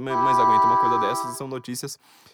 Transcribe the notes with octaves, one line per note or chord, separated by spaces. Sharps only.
E4 G4